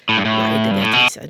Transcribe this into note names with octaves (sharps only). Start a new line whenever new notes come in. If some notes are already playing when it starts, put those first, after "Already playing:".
A2
G2
A2
G2
A2
B2